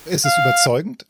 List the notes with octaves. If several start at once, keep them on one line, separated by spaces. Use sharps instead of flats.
F5